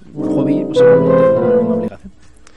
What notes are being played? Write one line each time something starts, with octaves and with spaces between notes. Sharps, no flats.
D3 G3 C4 D#4
C3 E3 G#3 C#4 B4
C5
A#2 F3 A3 B4